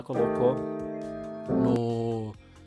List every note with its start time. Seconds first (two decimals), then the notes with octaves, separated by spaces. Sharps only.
0.14 D#3 A3 D#4 G4
1.48 C3 F#3 A3 C4